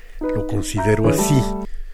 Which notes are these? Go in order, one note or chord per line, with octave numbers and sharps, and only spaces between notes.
D#4 B4
E5 A#5 G6
D3 E3 G#4 B4 C#5
G3 A3 A4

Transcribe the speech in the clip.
lo considero así.